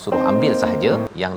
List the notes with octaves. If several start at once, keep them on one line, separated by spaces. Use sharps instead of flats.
C4 D#4 C5
A#3
A#3
A2